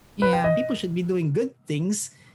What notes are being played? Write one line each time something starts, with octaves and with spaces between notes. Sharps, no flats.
B4
G5
D#5